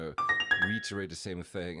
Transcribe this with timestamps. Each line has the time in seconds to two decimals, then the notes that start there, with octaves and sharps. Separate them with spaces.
0.18 D6
0.29 A#6
0.40 F7
0.51 G#6
0.62 G#6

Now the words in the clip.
of reiterate the same thing.